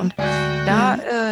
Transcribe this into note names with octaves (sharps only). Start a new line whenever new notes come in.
D2 G#3 F#4 D5 G5 G#5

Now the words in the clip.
Und da, ja.